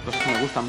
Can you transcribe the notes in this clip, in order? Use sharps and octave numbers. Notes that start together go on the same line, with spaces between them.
G4
F#4
D#4
F#4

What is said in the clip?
cosas que me gustan